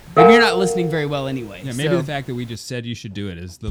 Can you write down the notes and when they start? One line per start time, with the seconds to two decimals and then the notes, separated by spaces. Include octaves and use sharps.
0.17 A4 A#4 F5 F#5 G#5 A#5